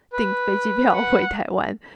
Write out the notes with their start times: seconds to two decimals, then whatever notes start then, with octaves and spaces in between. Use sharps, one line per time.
0.13 B4
0.95 F#5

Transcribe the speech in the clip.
订飞机票 回台湾。